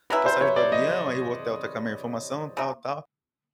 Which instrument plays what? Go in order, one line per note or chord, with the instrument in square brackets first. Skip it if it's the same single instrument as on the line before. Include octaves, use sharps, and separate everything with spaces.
[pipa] F#3 A#3 C#4 E4 [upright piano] B4
[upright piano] C5
C#5
D5
D#5
[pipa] C#3 F#3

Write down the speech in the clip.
passagem do avião, aí o hotel tá com a minha informação, tal, tal.